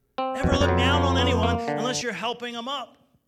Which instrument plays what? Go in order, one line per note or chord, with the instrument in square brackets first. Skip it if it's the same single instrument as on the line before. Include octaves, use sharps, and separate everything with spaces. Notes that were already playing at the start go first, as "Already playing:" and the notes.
[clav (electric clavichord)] C4
[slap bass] F2 [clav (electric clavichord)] B2
[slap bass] E2
F2
[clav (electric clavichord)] F#3
F3
B3
A#3
D3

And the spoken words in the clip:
Never look down on anyone unless you're helping them up.